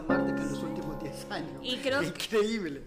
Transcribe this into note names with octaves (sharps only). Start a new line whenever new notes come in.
C#2 C#4 C5 F6 A6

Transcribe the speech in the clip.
Marte que en los últimos 10 años. Y creo- Increíble.